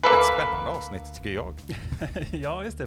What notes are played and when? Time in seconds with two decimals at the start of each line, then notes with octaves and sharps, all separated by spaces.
0.03 A#3 A4 B4